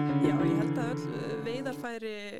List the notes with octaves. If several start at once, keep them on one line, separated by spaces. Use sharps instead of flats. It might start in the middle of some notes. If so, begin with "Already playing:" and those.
Already playing: D3
C#3
D3
E3